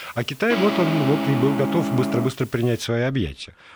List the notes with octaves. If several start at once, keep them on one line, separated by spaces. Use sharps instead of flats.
G#3 C#4 E4